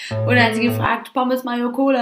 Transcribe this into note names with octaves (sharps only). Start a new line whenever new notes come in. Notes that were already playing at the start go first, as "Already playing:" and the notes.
A2
A3
A2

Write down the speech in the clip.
Und dann hat sie gefragt, Pommes, Mayo, Cola.